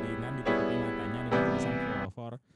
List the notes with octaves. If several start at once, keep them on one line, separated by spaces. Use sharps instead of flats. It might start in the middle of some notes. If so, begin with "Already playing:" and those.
Already playing: G3 B3 E4 G#4 C#5
G3 B3 E4 G#4 C#5
C3 E3 G3 B3